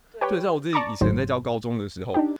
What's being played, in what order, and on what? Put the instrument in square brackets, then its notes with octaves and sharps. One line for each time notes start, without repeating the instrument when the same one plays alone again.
[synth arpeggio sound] G4 B4 C#5 G5
D5 A5 A#5 C#6 D6
G1 D#2 G#2 F#3 C5
D4 D#4 G4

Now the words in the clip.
对。所以在我自己以前在教高中的时候，